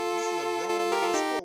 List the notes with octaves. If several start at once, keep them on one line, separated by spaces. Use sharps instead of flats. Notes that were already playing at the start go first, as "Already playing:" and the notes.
Already playing: F4 A4
F4 A4
F4 A4
G4 A#4
F4 A4
D#4 G4